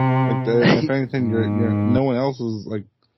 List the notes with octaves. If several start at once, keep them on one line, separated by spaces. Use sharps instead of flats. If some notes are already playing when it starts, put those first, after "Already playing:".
Already playing: C3
G#2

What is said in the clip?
like the, if anything you're you're no one else is like,